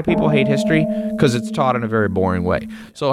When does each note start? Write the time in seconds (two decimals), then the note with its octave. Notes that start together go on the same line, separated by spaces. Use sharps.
0.08 G#3 A3